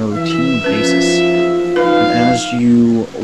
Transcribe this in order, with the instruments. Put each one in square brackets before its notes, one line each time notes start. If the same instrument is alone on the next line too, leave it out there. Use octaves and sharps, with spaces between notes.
[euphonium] E3 [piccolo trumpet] E5
[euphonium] F3 [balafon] C#4 B4
[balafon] D#4 B4 [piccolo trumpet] F5